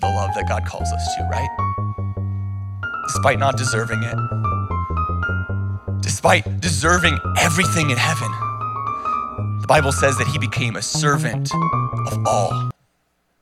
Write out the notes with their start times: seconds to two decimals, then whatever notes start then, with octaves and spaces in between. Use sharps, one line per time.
0.03 F#2 G5
0.29 G#5
0.42 F2
0.80 E2 F5
1.07 F#5
1.20 F2
1.33 A#5
1.58 G2 C#6
1.78 G#2
1.98 G2
2.17 G2
2.83 F6
2.94 E6
3.04 D#6
3.15 G2 D6
3.34 G#2
3.41 E6
3.54 A2
3.67 F6
3.73 A#2
3.92 A2 F6
4.12 A#2
4.18 E6
4.31 A2
4.44 F#2 D6
4.52 G2
4.70 F2 C6
4.90 E2
4.97 D#6
5.09 F2
5.23 F6
5.29 F#2
5.49 G2
5.88 G2
6.27 G#2
6.46 G2
6.66 F#2
6.85 E2
6.98 F6
7.04 F2 E6
7.25 F#2 D#6
7.43 G2 D6
7.63 G#2 E6
7.82 A2 D6
8.02 C#6
8.22 C6
8.42 D6
8.61 D#6
8.76 C#6
8.87 D6
9.05 D#6
9.13 D6
9.38 G#2
9.77 F2 F6
9.88 E6
9.98 D#6
10.06 G#2 D6
10.17 G2 C#6
10.36 G#2
10.56 A#2
10.95 D#3
11.14 D#3
11.33 C#3
11.51 E3 C6
11.62 C#6
11.73 B2 D6
11.93 A#2
11.98 D6
12.12 A2
12.25 D6
12.32 A#2
12.51 B2 D#6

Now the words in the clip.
the love that God calls us to, right? Despite not deserving it, despite deserving everything in heaven, the Bible says that he became a servant of all.